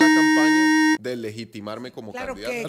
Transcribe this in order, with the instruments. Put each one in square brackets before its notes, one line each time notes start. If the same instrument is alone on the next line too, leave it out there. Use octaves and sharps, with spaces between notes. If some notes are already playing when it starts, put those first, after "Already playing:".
[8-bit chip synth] D#4 A#6